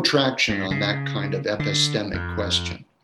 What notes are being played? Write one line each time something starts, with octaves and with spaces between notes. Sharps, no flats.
G2
C#3
D3
F2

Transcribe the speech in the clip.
traction on that kind of epistemic question.